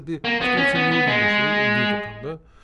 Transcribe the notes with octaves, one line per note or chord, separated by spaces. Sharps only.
A#3
B3
C#4
B3
B3
G#3